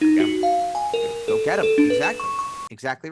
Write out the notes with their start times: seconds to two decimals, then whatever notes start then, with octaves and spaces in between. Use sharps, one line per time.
0.01 D#4
0.20 F#4
0.43 F5
0.75 G#5
0.94 A#4
1.28 A4
1.63 A4
1.78 D4
1.90 B4
2.03 E7
2.20 C#6
2.39 C#6